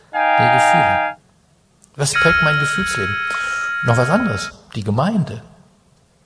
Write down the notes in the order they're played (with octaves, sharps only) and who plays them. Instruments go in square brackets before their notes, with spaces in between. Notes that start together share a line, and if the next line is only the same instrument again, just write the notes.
[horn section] D#4 F5 G5 G#5
[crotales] E6 F6 G#6 A#6 C#7 D#7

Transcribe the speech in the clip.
der Gefühle. Was prägt mein Gefühlsleben? Noch was anderes die Gemeinde.